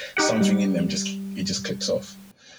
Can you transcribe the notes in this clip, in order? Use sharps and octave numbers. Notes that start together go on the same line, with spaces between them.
D#4 G4 F#5
G3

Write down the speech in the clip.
something in them just it just clicks off.